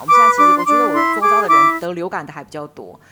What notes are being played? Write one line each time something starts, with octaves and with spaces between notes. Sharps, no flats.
B4 D6
D4 D6
C6
D4 D6
E4 C6
G#4 D6
E4 D6